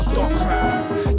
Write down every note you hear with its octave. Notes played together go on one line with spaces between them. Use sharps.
C#4
D#4
E4
F#4
E4 G#4 F#5
D#4 F#4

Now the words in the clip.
a thought crime.